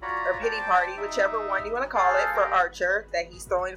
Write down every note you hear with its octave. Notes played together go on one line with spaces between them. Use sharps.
F4 F#4 C#5 D5 A#5 B5
C5 D5 G5 A5 D6
D#4 E5
G#4 A4 C5 F5
G4 A#4 G5 A#5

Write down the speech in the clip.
or Pity Party, whichever one you want to call it, for Archer that he's throwing